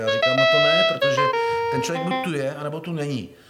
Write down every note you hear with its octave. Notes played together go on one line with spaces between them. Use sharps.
C#5
E5
E5
C#5
C5
A#4
C4
C4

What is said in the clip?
Já říkám, no to ne, protože ten člověk buď tu je, anebo tu není.